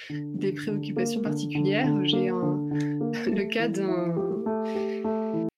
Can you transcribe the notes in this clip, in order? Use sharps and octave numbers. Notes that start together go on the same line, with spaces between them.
D3
D3
D3
A#3
D3
D3
D3
A#3
D3
D3
A#3
A3
E3
E4
G4
A3
G4
A3
E3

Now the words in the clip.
des préoccupations particulières. J'ai le cas d'un,